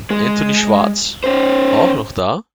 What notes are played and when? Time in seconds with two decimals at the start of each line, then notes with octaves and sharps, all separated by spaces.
0.11 G#3
1.24 C#4 C5